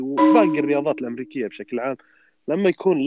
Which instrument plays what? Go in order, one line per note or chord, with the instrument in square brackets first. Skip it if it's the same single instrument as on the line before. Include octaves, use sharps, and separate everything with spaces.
[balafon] D#4 C#5 B5